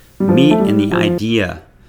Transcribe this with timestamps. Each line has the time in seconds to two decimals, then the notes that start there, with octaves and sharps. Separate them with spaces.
0.20 G3
0.29 F3
0.51 A3
0.60 G3
0.92 F3